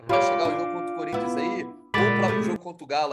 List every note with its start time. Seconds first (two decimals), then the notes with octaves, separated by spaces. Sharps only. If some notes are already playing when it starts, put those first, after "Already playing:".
0.09 G3 F4 C#5 F5 D6
0.45 D4
1.13 B3 E4
1.94 A#2 D3 G#3 B5 D6 A6
2.28 C3 G#3 A3